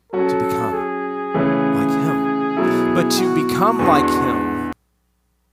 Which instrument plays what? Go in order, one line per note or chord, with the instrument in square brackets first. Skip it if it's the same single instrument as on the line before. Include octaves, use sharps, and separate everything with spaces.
[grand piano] F#3 C#4 F#4 [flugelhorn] A4
[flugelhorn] G#4
[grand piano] C#3 E3 A3 C#4
B2 F#3 B3 E4 A4
[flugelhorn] F#4
[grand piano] E2 D3 G#3